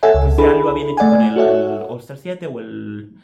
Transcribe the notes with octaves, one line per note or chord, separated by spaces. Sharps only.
A4 C#5 E5 F#5 G#5
C#2
D4 E4 G#4 A4 B5
A3 D5 F#5 G#5
F#4 A4 C#5 E5 F#5